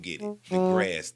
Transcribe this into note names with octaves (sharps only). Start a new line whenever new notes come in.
G#3
F#3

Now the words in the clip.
get it. The grass